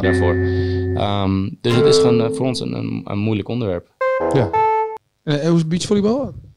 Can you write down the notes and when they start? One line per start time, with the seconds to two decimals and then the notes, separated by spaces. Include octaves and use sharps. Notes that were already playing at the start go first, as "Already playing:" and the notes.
0.02 F#2 C4 F#4 A6 A#6
1.69 D#3 A3 C4 F4
4.01 C5
4.20 E2
4.53 A4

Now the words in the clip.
daarvoor. Ehm, dus het is gewoon eh, voor ons een, een, een moeilijk onderwerp. ja. En, eh, hoe is beachvolleybal?